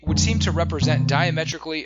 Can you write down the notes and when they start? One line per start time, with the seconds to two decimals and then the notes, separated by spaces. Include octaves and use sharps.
0.07 F2 G#2 D3
0.81 B2 D#3 B3 C4